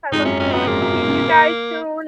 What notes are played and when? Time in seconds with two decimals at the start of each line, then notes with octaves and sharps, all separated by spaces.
0.12 F2 G#2 D#4
0.25 F#2 C#4
0.40 F2 C#4
0.53 F#2 B3
0.67 F2 G#2 A#3
0.80 F#2 A#2
0.94 G#2 B2
1.08 A#2 C#3